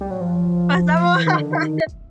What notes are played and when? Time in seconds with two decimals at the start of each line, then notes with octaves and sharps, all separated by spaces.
0.01 G3
0.11 F#3
0.21 F3
1.14 E3
1.26 D#3
1.38 D3
1.51 D#3